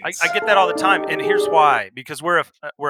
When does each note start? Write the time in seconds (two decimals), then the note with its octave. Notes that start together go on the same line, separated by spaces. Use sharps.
0.25 F5
0.42 A4
0.59 D5
0.75 D#4
0.92 G4
1.08 G4
1.24 G#4
1.41 D5
1.57 D5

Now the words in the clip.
I, I get that all the time, and here's why: because we're a uh, we're